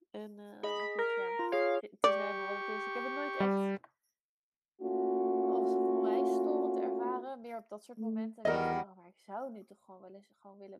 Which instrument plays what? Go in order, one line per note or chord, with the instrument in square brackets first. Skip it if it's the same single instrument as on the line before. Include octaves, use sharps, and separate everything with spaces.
[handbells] G#4 D#5 [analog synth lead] B5
[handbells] B6
[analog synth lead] A#4
[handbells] F4
[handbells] G#4 C#5 [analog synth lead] F5
[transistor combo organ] G4 C#6 [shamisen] D5
[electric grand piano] G3
[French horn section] A3 A#3 C#4 F4 F#4
[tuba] A3
[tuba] E2 [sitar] D#3 G3 F#4 [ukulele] A#4 D#5